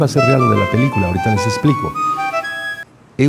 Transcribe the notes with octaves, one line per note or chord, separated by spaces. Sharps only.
E5
D6
C5
D5
A5
G5
B4
C#6
D#6
G5
E5
G#6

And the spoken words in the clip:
va a ser real lo de la película, ahorita les explico. Eh,